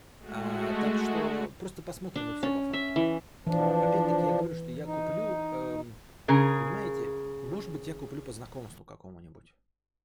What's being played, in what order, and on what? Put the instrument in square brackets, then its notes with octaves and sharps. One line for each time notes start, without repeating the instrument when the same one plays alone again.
[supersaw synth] G#3 A3 F#4
[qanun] D4
C#4
E5
E3
[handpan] E3 [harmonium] F3 D4
[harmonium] D#4
[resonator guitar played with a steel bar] C#3 G#4 A#4